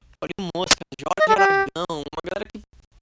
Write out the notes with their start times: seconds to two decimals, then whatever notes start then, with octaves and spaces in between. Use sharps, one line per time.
1.19 D#5
1.28 A4
1.37 G4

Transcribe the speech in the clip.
Paulinho Mosca, Jorge Aragão, uma galera que